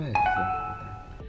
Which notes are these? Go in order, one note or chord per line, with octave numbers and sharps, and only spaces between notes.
G#5
F#5
E6